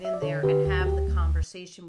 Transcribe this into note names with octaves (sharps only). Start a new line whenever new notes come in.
E5
D5
D3 A4 C#5
D3 G4 B4
D2 G4
F#4
D2 G4
D2